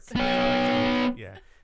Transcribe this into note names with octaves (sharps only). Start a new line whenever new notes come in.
B3 C#5